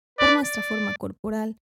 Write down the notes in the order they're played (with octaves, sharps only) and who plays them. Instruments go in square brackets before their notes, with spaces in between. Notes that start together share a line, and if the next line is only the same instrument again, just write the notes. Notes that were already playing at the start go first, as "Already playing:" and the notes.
[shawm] B4 [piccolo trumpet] D5
[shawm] D5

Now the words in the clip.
por nuestra forma corporal,